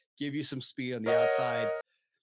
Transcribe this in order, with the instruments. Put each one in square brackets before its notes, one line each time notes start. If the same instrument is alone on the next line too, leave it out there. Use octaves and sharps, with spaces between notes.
[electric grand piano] A#4 C#5 D#5 F#5